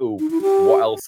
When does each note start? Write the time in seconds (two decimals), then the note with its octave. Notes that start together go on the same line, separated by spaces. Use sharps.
0.19 D#4
0.31 E4
0.42 G4